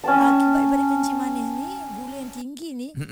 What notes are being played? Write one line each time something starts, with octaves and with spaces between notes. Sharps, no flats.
C#4 G5 A5